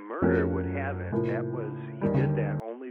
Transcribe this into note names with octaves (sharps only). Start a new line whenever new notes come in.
F2 F3 A3 C#4 F#4 A#4
F#2
A2 C3 F3 A#3
C#3
D#2 D3 D#3 G3
C#3
D3